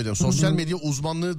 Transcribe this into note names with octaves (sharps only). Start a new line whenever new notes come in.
F3
F#3
C#3
D#3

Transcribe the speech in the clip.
ederim. Sosyal medya uzmanlığı